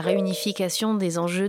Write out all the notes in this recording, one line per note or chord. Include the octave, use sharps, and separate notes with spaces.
A#4 C5 D5 D#5